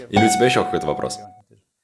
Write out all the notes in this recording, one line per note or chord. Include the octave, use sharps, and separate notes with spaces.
F#5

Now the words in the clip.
Или у тебя еще какой-то вопрос?